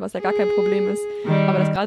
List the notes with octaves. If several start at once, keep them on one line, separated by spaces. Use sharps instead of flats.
G#4
D#3 G3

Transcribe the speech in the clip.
was ja gar kein Problem ist, aber dass gerade